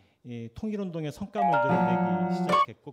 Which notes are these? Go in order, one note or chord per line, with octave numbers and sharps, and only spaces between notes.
F5 G#5
D5 A#5 F6
F3 F#3
D5 C#6